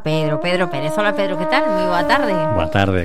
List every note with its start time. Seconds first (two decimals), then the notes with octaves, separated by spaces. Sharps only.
0.11 D#4
0.42 F4
0.73 D#4
1.04 D4
1.36 D#4
1.98 D4
2.30 D#4